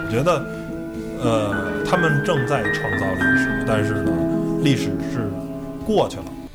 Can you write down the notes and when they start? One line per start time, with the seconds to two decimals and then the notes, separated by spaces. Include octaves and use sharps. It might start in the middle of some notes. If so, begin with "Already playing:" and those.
Already playing: E3 F6
0.12 E3
0.40 A3
0.68 E3
0.96 A3
1.24 D4
1.52 G#3 F#6
1.80 D#3
1.95 G6
2.09 G#3
2.37 G#3 A6
2.64 D#3 A#6
2.93 C3 A6
3.21 C3 G6
3.49 G#3
3.77 E3
4.05 E3
4.33 G#3
4.62 C#4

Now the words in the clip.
我觉得，呃，他们正在创造历史，但是呢，历史是过去了，